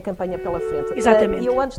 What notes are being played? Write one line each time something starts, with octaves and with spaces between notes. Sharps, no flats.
F#4
A4
A4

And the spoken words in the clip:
campanha pela frente. Exatamente. Uh, e eu, antes